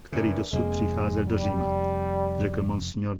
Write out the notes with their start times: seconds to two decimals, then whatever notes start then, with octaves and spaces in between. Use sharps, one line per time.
0.12 F#2 C#3 E3 D4 A#4
0.53 F1 F2 G#3 A#3
1.28 G3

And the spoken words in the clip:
který dosud přicházel do Říma, řekl monsignor